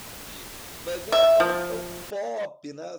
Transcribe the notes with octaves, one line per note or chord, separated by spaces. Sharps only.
E5
F3